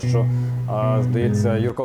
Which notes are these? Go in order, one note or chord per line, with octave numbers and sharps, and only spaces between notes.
B2
B2
G#2